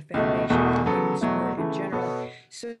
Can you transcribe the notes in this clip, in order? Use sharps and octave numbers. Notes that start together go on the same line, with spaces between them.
C#2 B2 A3
E1 E2 B2 A3
C#3 F#3 B3 A4
E2 B2 F#3 A3 E4
C#3 E3 A3
B2 B3 A4 C#5